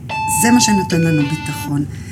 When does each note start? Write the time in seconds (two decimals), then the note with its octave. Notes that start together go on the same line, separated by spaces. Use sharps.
0.11 A5
0.92 B4
1.20 D4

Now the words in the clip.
זה מה שנותן לנו ביטחון.